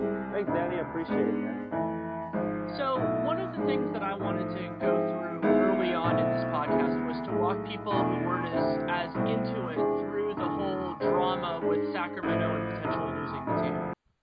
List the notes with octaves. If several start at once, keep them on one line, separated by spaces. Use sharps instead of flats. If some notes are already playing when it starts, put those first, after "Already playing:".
Already playing: C2 C3 G#3
E1 D2 C3
G#2 G#3 B3 D4
F2 E3 A3
G#1 G#2 F3
B1 B2 A3 E4
G#1 G#2 F3 G#3 D4
B1 A2 F3
G#2 F3 G#3 C4 E4
G#1 G#2 G#3 B3 E4
B1 B2 A3 C4 E4
D2 C3 E3 G#3 B3
B1 A2 G#3
E2 B2 A3 D4
D2 C3 E3 A3 C4
C2 B2 A3 C4
E2 C3 G#3 D4
F1 E2 D3
D2 C3 G#3 C4
G#2 G#3 D4
A1 A2 F3
F1 E2 C3
E1 D2 C3 F3 A3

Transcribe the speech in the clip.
Thanks, Danny. I appreciate it, man. So, one of the things that I wanted to go through early on in this podcast was to walk people who weren't as as into it through the whole drama with Sacramento and potentially losing the team.